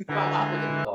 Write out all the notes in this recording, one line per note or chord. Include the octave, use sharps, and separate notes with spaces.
D3 E3
G#3
D3